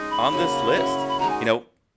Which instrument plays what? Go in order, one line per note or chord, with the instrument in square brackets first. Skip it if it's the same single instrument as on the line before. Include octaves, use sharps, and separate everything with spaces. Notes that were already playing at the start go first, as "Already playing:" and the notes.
Already playing: [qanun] G#3 C#4 D#4 G#4
[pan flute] B5
[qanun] C#3 F#3 A#3
F#3 C#4 E4
[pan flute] B5
[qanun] G#3 D#4 F#4 [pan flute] A#5
[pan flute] G#5